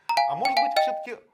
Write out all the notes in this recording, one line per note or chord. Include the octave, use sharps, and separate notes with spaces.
A#5
F5 G#5
G5
F5 G#5
D#5 G5